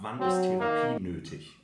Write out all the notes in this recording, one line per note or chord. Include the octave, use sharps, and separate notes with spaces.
F#3 C4
D#3 A#3